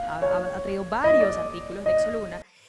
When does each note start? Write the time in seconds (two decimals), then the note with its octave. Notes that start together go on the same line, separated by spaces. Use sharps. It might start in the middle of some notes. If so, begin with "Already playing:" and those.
Already playing: F5
0.22 C#5
1.04 D#5
1.20 D5
1.86 D#5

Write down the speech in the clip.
Ha, ha traído varios artículos de exoluna